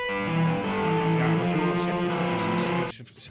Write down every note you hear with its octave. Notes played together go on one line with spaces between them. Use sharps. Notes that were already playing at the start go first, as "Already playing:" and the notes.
Already playing: B4
G2
E3
G2
G2 A4
E3
E3
E3
F3
F3
F3
F3
F3 B4
A2
F3
F3